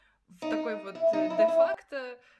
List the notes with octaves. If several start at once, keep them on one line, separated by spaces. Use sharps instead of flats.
D#4
E4
D#4
E4
E4